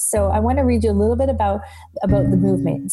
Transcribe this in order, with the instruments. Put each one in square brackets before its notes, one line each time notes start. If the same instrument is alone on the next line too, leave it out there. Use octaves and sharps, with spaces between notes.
[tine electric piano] E2
[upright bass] B2 D3 [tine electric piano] C#4